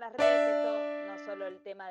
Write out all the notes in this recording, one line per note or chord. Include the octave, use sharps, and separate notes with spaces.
D4 D5 E5